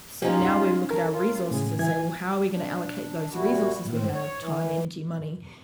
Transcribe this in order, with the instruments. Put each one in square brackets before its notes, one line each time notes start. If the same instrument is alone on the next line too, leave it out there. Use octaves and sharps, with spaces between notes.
[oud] C#4 D#4 [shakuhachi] F4 [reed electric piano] G4
[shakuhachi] A4 [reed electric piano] A#4
[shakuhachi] F4
[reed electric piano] A2 C#3 [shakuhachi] G#4
[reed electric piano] E3 G#6 [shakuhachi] G#5
[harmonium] D4
F#2 A#2 G3 A3 E4 F#4
A2 C4
C#5
E3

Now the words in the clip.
So now we look at our resources and say well how are we going to allocate those resources we mm-hmm. have time energy money